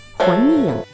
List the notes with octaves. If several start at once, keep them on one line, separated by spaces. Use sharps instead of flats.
F3 F#3 A3